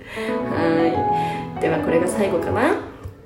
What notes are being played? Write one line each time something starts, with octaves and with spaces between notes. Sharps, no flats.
A3 A4
B3 B4
B2 C#4 C#5
D4 D5
A3 D4 D5
F#4 F#5
B2
G#4 G#5
E3
B3
F#2 F#4 F#5
D4 D5
F#2
B3 B4
C#3 A3 A4
A3 A4
F#3 A3 A4
G#4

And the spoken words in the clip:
はい。ではこれが最後かな。